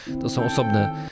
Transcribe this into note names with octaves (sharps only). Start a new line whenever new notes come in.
D3 C4 E4
C#4 A4 G5
D#3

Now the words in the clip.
to są osobne